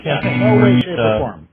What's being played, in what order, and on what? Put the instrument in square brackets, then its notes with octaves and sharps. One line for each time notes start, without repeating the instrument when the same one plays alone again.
[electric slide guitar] B2 B3 D4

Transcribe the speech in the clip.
campaign. No way, shape, uh, or form.